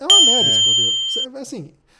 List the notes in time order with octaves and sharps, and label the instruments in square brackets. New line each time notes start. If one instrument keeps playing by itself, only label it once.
[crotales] G7